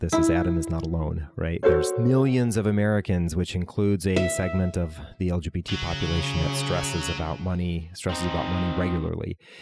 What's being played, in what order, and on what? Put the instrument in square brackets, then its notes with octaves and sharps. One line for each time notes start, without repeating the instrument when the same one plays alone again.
[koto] E4
[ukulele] F#4 A4 C5 C#5
[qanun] E5
[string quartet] C#3 [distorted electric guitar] F#3
[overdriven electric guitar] C4 D#4